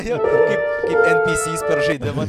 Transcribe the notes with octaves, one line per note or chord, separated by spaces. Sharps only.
A4 E5
A#4 D5
A#4
A4 F5
E5
A4 D5